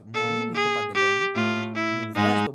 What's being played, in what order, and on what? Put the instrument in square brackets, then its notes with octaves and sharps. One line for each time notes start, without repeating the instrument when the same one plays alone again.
[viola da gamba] A#2 A#3 [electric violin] A4
[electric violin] G#4
G4
[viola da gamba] A2 A3 [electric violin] F4
[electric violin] E4
[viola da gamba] G#2 G#3 [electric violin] D#4